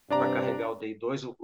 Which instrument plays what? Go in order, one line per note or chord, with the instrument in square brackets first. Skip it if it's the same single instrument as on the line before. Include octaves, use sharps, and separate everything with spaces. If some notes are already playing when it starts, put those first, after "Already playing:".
[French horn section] G2 C3 [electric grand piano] D4 D5 A#5